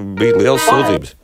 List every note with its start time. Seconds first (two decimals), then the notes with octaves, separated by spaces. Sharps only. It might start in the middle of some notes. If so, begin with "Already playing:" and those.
0.17 A#4
0.55 D#4 A#5 B5